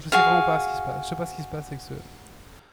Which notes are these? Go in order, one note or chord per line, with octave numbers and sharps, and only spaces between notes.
F#4 G#4 F5